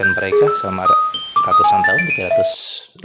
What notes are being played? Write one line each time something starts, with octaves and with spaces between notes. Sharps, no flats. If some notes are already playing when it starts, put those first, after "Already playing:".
G6
G#4
E6
D#6
G7
D6
D#6
G#5
A6
D7
D#7
E5